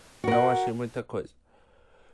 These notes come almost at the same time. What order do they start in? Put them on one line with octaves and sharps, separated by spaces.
F#4 A#4 F#5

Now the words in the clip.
não achei muita coisa.